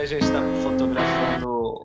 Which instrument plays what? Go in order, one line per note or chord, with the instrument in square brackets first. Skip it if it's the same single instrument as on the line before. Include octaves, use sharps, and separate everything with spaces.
[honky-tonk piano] F2 [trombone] C4 [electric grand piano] D#4
[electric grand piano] C3 E3 [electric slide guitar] C4 E4 F#4